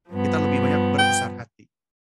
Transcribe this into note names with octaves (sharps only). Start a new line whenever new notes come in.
G2 F3 B3
G5